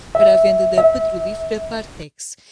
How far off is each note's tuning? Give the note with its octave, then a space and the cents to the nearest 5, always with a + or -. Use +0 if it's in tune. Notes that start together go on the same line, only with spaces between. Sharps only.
E5 -10
E5 -25